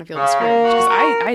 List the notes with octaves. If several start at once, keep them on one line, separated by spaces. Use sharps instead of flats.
C#3
A#3
F#4
A#4